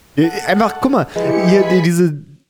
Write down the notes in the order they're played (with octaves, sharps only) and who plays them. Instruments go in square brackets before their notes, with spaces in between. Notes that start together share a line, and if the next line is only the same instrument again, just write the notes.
[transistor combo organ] A4 F#5
[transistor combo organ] F3 G#4 B4 [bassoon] G#3 [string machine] E4 G4 C#7
[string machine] G#5 B5 B6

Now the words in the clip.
Einfach, guck mal, hier die, diese